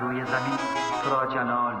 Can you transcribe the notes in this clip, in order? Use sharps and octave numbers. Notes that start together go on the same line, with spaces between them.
B3 D#4
D#4
C#4 E4
E4 G#4
D#4 F#4
B3 D#4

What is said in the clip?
روی زمین تو را جلال